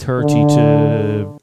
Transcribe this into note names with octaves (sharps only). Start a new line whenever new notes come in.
D3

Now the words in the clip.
thirty to